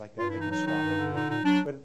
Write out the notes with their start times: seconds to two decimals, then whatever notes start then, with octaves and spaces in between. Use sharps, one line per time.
0.17 G2 F4
0.27 E4
0.33 E3
0.38 D#4
0.48 F#3 D#4
0.65 D#3 D#4
0.80 G2
0.97 D3
1.12 A#2 D#4
1.28 A#2 D#4
1.44 F#3 D4